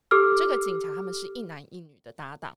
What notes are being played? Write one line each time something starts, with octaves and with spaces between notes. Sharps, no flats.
G4 A4 D6 E6 F6